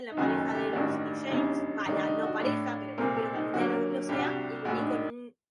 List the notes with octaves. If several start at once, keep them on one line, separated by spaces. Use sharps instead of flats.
D#4
F#1 F#2 D#3 F#4
A4
A4
G4
A1 G2 D#3 G3 D4 F#4
G1 F#2 D3 G3 D#4
G2 D#3 A3 D4 D#4
D#4
F#4
A2 A3 D4
C2 A#2 A3 C4 A#4
A4
D#4
D#2 D3 F#3 A#3 F#4
A#4
C2 C3 G3 D4 G4
F#4
G4
A#1 A2 A3 F#4
D4
D#4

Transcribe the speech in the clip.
en la pareja de Erin y James, va, la no pareja, pero que espero que algún día lo, lo sea, y lo uní con un